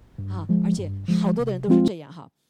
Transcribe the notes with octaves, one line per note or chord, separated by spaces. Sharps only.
G2
F3 G#3
G2
F3 G#3
C3
F3 G#3 C4 F4